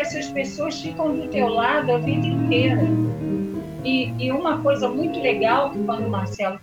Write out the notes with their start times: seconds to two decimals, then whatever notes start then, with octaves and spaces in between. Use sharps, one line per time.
0.10 C#3 C#4
0.35 G3
0.59 C#3
0.85 E3
1.09 E2 D#4
1.33 G#3
1.58 B3
1.82 D#3
2.07 A#2 D#4
2.15 E4
2.22 D#4
2.31 C#4 E4
2.39 D#4
2.46 E4
2.54 A#2 D#4
2.62 E4
2.70 D#4
2.79 G3 E4
2.87 D#4
3.04 D#2
3.21 D#4
3.29 G3
3.37 D#4
3.54 D#2 E4
3.79 C#3
4.03 A#2
4.28 B3
4.51 A#2 D#4
4.76 G#3
5.00 C#3
5.10 A#4
5.23 B3 G#4
5.37 G4
5.49 C#3 E4
5.74 G#3 G4
5.99 G#2 A#4
6.13 C#5